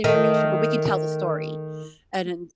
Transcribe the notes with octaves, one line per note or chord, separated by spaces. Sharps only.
D#3 A3